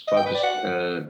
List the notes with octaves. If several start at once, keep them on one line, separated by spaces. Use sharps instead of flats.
D#5
G5
B4
D5
F#5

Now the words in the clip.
focused uh,